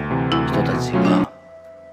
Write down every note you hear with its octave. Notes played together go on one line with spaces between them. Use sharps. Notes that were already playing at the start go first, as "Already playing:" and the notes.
Already playing: D2
C3 E3
D2 E4
C3 E3
B2
F#3 A3 C#4 F4
D4